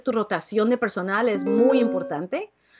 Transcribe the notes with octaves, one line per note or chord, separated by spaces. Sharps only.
C#4
A#4
C4
C#5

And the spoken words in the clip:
tu rotación de personal es muy importante